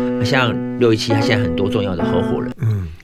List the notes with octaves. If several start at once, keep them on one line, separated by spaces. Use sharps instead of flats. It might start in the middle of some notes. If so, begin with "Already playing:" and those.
Already playing: B2 B3
B2
C#4
B2 B3
B2 A3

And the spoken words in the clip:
像刘一琦，他现在很多重要的合伙人，嗯。